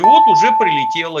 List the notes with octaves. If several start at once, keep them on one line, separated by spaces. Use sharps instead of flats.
A5